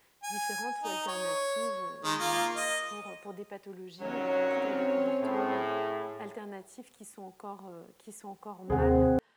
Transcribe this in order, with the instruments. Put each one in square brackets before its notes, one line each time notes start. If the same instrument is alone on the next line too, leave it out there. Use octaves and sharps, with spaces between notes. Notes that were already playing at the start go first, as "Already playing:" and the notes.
[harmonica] G#5
D#4
C#5
D#3 G#3
A#3 F4
D#5
[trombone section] C2 D#3 F#3 [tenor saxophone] C#4 [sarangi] C#5
[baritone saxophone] C4
[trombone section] A2 [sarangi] G#4
[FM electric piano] D#2 C3 [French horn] C4 [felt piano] G#4 F#5